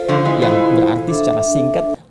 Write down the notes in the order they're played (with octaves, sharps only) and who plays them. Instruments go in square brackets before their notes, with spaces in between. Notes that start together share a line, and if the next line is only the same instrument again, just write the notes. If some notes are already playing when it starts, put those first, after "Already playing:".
Already playing: [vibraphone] F4 A4 C5 F5
[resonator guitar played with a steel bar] D3 F3
E3 G#3
E3 G#3
[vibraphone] D4 A4 E5